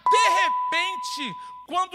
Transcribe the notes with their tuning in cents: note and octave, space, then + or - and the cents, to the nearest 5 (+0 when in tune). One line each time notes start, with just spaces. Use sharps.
B5 +15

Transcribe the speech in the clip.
de repente, quando